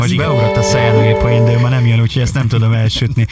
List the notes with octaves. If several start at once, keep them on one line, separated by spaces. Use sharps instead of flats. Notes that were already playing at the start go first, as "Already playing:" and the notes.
G3 A4